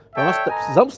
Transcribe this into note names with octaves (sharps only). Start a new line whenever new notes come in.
A4 C#5 D5 E5 G5
A4 B4 D#5 G#5 A#5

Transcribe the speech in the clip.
Então nós precisamos